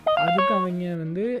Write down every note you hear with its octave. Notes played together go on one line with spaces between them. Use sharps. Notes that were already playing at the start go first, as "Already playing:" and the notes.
D#5
F5
F5
C#5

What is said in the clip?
அதுக்கு அவங்க வந்து